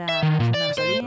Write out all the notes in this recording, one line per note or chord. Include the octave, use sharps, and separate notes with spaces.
E5
D#3
A#2
D5
C5